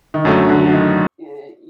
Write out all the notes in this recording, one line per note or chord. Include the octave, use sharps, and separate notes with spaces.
D#3
F#2 D3 F#3 A3
D3
D#3